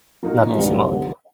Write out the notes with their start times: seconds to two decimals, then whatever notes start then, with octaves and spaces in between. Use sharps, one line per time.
0.23 F3 A#3 D#4 F#4 A#4
0.56 C2 C3 D#3 G3
0.91 D3 G3 B3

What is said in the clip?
なってしまうと。